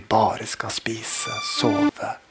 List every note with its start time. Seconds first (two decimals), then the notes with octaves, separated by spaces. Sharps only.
1.06 D6
1.55 D4